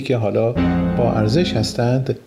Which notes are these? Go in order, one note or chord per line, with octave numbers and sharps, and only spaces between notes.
A1 F2 G#3 C4 F#5